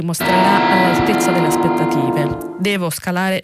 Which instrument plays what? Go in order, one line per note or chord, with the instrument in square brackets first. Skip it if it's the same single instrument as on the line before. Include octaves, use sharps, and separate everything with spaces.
[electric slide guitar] E2 D3 A#4 [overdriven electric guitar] F4 E5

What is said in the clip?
mostrerà all'altezza delle aspettative. Scalare,